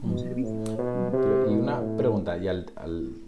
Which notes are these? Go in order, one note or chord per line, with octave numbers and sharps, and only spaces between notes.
B2
A2
B2
C3
B2
A2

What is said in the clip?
Como servicio. Pero, y una pregunta, y al, al,